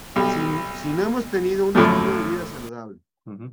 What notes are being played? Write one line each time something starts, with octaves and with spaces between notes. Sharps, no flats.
B1 G3
F#2 A2 D3 F3 A3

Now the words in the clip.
si, si no hemos tenido un estilo de vida saludable